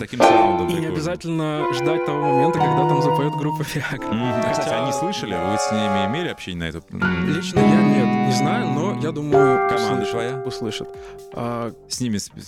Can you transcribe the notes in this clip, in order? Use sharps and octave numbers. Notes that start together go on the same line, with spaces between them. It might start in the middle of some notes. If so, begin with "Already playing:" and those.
D4 E4 F4 A4 G5
F4 B4
G5
G#5
D#3 F#5 A#5
C4 D4 E4 A4
A3 D#4 F#4 E5 G5 A5
G#4 C#5 G#5
G#4 C#5 D5 F5 F#5 G#5
F#3 F6 F#6
B2 D3 G3 G#3 E4 F#4 F#5
G4 F5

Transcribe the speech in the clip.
таким саундом И не обязательно ждать того момента, когда там запоет группа Viagra. А, Кстати, они слышали? Вы с ними имели общение на это? Лично я нет, не знаю, но я думаю, думаю, Команда услышат, твоя? услышат. А, С ними...